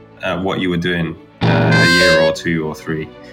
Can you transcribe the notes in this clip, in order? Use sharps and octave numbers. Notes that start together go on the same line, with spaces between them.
A#2 E3
C5
C#5